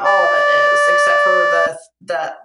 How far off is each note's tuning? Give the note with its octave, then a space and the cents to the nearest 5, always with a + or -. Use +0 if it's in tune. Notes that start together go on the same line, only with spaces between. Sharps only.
D5 -15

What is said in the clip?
all of it is, except for the that